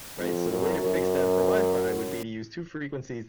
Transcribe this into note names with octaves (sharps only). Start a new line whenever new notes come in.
F2
F#2
F#2